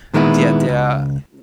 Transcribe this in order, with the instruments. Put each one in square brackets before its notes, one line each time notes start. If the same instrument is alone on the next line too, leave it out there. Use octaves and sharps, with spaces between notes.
[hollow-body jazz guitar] A#2 D#3 G#3 B3 E4
C#2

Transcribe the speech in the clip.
Hm. Der, der